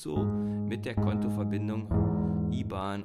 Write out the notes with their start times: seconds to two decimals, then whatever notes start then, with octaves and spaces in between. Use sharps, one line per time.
0.16 G#2
0.97 G#2
1.91 E2 G#2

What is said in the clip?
so mit der Kontoverbindung IBAN